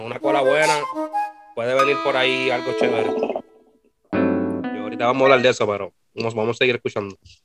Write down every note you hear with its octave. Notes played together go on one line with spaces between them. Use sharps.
D#4
C5
A5
C6
D#4
G#5
E4 D#6
A4
G2 F#3 A3 C4 D#4
B3
D#5 F#5 A#6